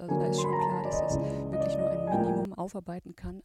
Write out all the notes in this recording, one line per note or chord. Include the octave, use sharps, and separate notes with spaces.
D3 F#3 A#3 G#5
C6
B5
A#5
A5
D5
D#5
C#2 C#3 E3 G#3
D#5
D5
D#5
D#5
G#5
A2 F3 A#3 G5
G5